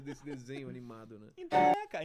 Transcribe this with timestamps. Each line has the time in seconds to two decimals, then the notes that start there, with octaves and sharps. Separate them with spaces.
1.52 D3 F3 F#3 F#5